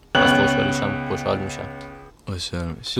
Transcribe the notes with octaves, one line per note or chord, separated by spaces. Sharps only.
C#2 B3 C#5 G5 F#6 F#7